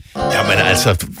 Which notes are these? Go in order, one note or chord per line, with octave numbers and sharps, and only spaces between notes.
C#2 D3 C4
C#5 E5 F5
E3 D#4
B2 D#3
G4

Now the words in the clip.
Jamen altså,